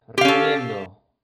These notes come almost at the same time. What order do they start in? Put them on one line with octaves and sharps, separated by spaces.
G4 F5 C#4 A4